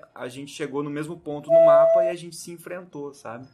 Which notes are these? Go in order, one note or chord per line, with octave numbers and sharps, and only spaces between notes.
E5